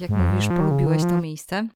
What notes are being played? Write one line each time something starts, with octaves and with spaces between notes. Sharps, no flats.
G#2
F2
G2
G#2
F3
D#3
C#3
D#3
F3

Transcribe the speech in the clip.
jak mówisz, polubiłeś to miejsce.